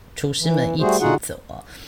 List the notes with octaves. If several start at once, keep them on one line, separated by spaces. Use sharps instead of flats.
E3
G3 A3 F#4 G#4 C5
D3 D#4 F4 F#4 G#4 F#5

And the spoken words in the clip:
厨师们一起走啊。”